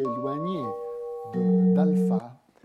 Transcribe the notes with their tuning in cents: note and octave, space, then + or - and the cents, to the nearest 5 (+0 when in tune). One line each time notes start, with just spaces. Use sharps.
D5 +0 C#6 +0
A#4 +45 G5 +0
F#3 +0 A#4 -45